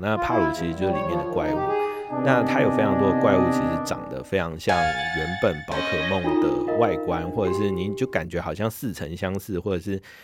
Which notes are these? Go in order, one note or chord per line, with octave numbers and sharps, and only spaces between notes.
F4
E4
E2
G2
G3
C#5
F3
D#3
D#4
G4
G#4
C3 D#3 B3 D4 D#5 G#5
F5 F#5 G#5 A6
C#4 C5 D#5
D4 D#4 F4 A4 A#5
A#4 D#5 F5 A#5
D4
G4 C6